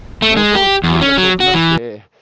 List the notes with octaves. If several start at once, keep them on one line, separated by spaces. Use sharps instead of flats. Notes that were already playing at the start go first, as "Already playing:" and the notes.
A3
G#3
G4
E2
C#4
F#3
F#4
E3